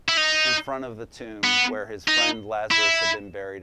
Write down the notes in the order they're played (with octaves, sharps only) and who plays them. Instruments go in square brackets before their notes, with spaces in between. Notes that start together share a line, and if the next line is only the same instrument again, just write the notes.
[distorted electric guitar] E4
D#4
B3
D#4
E4